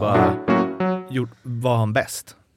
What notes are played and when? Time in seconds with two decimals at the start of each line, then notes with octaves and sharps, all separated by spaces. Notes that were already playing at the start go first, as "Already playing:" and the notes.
0.14 A2 F#3 A3 D4 F#4
0.48 A2 F#3 A#3 C#4 F#4
0.80 F#3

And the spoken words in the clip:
bara gjort, var han bäst